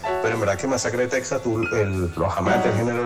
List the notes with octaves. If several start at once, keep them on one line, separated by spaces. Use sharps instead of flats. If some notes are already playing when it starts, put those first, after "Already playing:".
F#4 C#5 E5 A5
F6 D#7
F#3 G3 D#4 F#4 C#5 F#5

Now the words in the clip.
pero en verdad que Masacre de Texas, los amantes del género